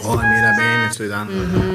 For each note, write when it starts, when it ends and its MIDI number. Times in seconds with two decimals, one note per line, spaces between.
0.22 0.37 80
0.38 0.55 80
0.58 0.86 63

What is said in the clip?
Oh, mira, ven, estoy dando.